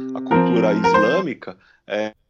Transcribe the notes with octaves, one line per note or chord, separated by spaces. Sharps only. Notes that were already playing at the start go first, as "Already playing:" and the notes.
Already playing: C3
F3 C4 A#4
A#4
C5